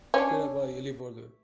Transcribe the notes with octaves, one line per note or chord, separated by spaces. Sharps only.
C#4 D4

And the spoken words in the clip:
கீழே பாரு எலி போகுது.